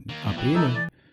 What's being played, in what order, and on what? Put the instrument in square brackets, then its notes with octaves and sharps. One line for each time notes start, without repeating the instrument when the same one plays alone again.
[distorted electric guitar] D#3 A#3
[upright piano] A1 G7 [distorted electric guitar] E2
[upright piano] F2 G5 F#6 [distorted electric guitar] E3
[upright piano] A3 E4 A#5 [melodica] D#4 A4
[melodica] D5